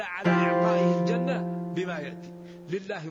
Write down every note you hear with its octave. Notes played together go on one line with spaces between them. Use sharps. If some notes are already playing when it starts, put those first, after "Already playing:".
F3 E4 F4 G4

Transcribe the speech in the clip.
على إعطائه الجنة بما يأتي. لله